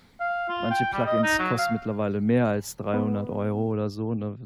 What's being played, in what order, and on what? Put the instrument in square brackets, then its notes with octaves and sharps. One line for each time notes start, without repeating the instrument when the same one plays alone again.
[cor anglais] F5
F4
G5
G3
D#5
D#4
F#3
F5
[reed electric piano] B3